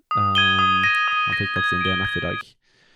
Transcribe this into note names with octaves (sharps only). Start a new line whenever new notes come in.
D#6
G#6 D#7 G7
D#6
A#6 D#7
D#6
A#6 D#7
G#6
D7 G7
G#6